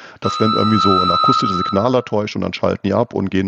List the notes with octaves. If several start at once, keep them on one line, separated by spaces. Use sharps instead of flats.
D#6 E6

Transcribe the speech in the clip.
dass wenn irgendwie so ein akustisches Signal ertäuscht und dann schalten die ab und gehen